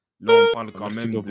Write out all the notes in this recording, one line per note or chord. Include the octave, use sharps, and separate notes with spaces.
A#4